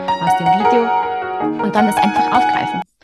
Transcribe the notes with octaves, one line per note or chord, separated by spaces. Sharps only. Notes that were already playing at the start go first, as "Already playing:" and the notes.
Already playing: F#3 C#4
A#5
F#5
F#5
G#4
A#4
A#4
F#4
D#3 A#3 D#4 G#4
A#4
F#5
G#5
G#5
F#5
F#5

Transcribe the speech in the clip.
aus dem Video und dann das einfach aufgreifen.